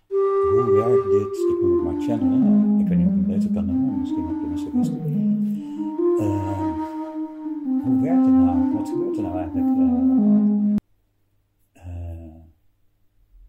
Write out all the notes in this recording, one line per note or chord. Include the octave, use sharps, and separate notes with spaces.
G4
F4
F4
D4
C4
G#3
F3
G3
G#3
C4
D4
D#4
D4
B3
D#3
D#3
D3
G#3
D4
D#4
F4
D#4
D#4
D4
C4
D4
C4
C4
D4
D#4
F4
D#4
D4
C4
C4
B3
C4
G#3
G#3